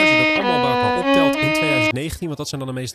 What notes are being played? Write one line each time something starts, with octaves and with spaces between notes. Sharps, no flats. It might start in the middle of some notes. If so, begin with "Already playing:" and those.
Already playing: D#4
B3
C#4
D#4